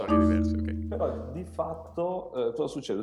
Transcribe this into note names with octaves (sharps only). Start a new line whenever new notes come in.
E2 A3 D#4 E4 D5 D6